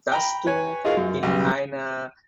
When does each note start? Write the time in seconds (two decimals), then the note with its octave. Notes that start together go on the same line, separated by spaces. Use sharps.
0.12 G5 A#5 B5
0.46 B4 C#5 G#5
0.84 D#4 F4 F#4 G#4 A#4 F5
0.97 F#2
1.23 B1 C#3 G3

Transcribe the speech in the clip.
dass du in einer